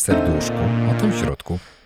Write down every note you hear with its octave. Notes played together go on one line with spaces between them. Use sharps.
A#2 D3 A3 C4 D#4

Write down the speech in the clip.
serduszku, o tam w środku.